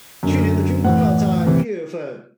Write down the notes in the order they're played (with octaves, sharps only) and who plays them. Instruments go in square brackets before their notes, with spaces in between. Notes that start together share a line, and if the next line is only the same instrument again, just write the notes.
[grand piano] F#2 D3
A2 E3 F#5
C3 E3